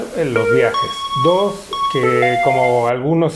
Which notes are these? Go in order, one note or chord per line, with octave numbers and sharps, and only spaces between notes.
A#4
C#6
C#6
A4
F5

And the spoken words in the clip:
los viajes. Dos, que como algunos